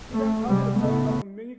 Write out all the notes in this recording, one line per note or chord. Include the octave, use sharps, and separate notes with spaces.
A3
C3 G3 G#3
A2 C#3 A3 B3